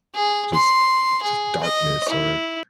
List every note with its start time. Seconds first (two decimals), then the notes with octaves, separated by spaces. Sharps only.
0.14 G#4
0.54 C6
1.22 G#4
1.63 D#5
2.08 E4